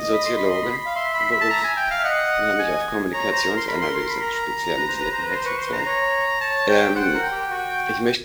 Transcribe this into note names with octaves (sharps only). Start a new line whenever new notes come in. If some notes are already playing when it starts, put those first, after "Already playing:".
Already playing: D#5
B5
C6
B5
C6
B5
F5
E5 C6
B5
B5
A5
A#5
G#5
G5
F5
E5
D#5 F#5
G#5
C#5 A#5
C5 A#5
A#4
C6
A#4 B5
C6
C6
B5
A#5
B4
C5
B4
C5
B4
C5 C6
B4 C#6
C5 C6
B4
A#5
C#5
C#5 A5
G5
C5 F#5
A#4
G5
G4
F#4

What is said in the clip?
Soziologe im Beruf und habe mich auf Kommunikationsanalyse spezialisiert in letzter Zeit. Ähm, ich möchte